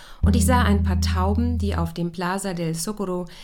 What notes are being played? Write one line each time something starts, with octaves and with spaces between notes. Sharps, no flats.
E2 G3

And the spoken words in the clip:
und ich sah ein paar Tauben, die auf dem Plaza del Socorro